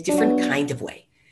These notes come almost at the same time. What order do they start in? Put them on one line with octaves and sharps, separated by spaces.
D4 F#3 F#4 B3